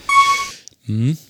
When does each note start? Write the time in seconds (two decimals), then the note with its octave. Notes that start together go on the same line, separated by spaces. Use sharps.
0.09 C#6